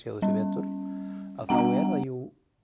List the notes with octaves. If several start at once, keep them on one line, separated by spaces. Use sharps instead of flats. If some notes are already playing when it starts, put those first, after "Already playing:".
G3 C#4
G3 B3 D4 F#5 A#5